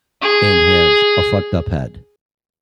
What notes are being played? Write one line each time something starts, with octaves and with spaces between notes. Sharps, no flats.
G#4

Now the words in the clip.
and have a fucked up head.